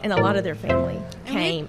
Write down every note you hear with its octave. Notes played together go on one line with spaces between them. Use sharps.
A2 E3 A#4 D5
F2 C3 F3 C5 E5